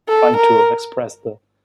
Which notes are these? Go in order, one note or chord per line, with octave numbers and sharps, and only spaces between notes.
A4
A#4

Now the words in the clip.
trying to express the